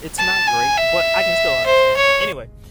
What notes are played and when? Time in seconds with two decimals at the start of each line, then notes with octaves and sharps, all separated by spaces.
0.18 A5
0.48 G#5
0.78 E5
1.66 C5
1.96 C#5